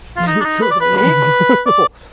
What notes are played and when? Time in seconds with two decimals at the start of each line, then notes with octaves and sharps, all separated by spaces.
0.16 F4
0.27 D#4
0.40 D4
0.44 D#4
0.62 B4
0.71 D5
0.80 B4
0.97 B4
1.66 D5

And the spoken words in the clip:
そうだね。そう